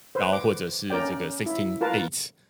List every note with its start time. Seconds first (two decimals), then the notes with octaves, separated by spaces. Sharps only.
0.15 B4 C5
0.33 D6
0.90 C#4 A#4 D5 G5
1.46 E4
1.81 F4 A#4 B4 A5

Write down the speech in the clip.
然后或者是这个 Sixteen Eight。